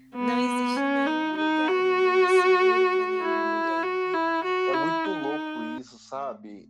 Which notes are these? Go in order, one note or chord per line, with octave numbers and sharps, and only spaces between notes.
B3
C#4
D#4
D#4
F#4
E4
F#4
E4
F#4
E4
D#4